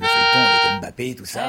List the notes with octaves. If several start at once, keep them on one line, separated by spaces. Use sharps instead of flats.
A#4 G5